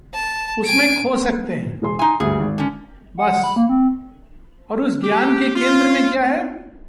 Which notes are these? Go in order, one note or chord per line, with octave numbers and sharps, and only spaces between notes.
A5
G#5 D7
E1 G#4 C6
D#4 G#5 C6 D#6
D2 G2 G#4
G#1
D3 C#4
F#5
B5
A#3
C4
G4
F4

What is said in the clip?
उसमें खो सकते हैं। बस। और उस ज्ञान के केंद्र में क्या है?